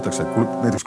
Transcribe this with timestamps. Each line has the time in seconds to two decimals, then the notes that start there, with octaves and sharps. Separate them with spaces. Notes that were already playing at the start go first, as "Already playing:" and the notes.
Already playing: C3 F#3 C4
0.24 E5 G5